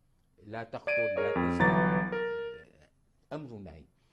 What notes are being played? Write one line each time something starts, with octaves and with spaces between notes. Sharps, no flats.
D5 G#6 D7 D#7
G#4 A#4 C#5 D#5
F2
G1 E3 F#3 A#5 A6
A#4